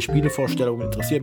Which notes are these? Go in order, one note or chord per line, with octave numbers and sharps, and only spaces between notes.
B1 D3 D#3 G4 A4 F5
C5 C#6 A6 A#6 C#7
E3 C4 D4
B5
G#1 G#2 C#5
A#2 D#5 F5 A6 B6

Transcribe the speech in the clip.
Spielevorstellungen interessieren